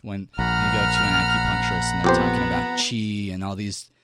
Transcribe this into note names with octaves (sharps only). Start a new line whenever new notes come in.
A#1 F#5 A#5 B5 F6
F2 B3 G4 C5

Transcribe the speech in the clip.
When when you go to an acupuncturist and they're talking about chi and all these